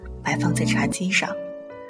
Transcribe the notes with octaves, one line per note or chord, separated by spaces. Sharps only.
B1
B2 A3 D4
B1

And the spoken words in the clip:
摆放在茶几上，